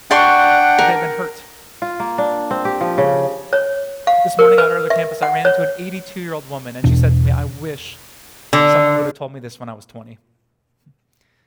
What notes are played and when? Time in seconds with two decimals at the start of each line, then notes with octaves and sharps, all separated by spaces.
0.11 D4 D5 F#5 G5 C6 C#6
0.78 A#4
1.82 F4
2.00 A#3
2.18 D4
2.51 C4
2.65 G4
2.81 F3
2.98 C#3
3.53 C#5
4.07 F5
4.39 A#4
4.58 B4
4.90 E5
5.23 F#5
5.45 C#5
6.84 E2 B2 D4
8.53 D3